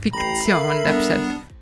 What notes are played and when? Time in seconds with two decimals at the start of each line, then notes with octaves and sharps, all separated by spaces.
0.13 A1 G5 A#5 B5 C7
0.47 A4 A#4 E5
0.87 G3 B3 D4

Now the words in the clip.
fiktsioon täpselt,